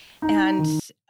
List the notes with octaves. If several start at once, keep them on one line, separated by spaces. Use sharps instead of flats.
D#4
D#3